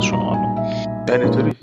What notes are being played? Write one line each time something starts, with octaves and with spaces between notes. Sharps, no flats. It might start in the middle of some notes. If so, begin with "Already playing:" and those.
Already playing: B1 A#2 G3 B5
A#5
G#5
E5
B4
A#2 G#3 D#4 C#5